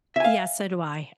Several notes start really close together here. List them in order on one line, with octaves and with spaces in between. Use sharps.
E5 G#5 F5